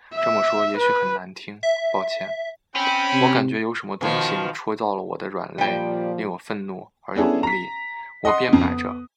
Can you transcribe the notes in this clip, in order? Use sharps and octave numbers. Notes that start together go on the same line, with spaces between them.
E5
B4
E5
C4 C#4 G5 B5
C3
B2 D#3 F3
A#2 F3 G3 G5
B3 C#4 D4 E4 G#4 A4
A#5 B6
D#5 F#5 C6 D#6
F2 C#3
B3